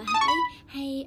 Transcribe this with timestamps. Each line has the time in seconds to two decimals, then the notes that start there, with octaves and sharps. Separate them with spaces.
0.07 D#6
0.14 A5
0.21 C#6
0.28 B5